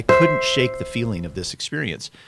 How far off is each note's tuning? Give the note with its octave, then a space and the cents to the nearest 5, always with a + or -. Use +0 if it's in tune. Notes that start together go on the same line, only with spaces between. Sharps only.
C5 +0 E5 +0